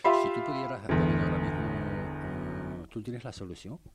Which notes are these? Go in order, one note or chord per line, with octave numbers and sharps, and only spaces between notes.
F4 G4 E5 F5 B5 C6
G1 E2